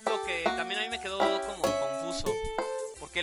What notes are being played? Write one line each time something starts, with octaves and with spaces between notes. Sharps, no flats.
G4 A4
A#3 F#4
C#4 E4 G4
C#4 C#5 E5
A4
C5